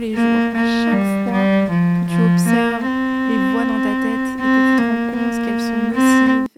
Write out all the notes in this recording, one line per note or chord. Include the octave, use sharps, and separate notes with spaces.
A#3
A#3
G3
G3
F3
F3
A#3
C4
C4
A#3
A#3
C4